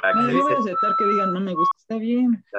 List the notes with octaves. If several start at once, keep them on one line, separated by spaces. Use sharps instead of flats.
E6
C#6
E6
C#6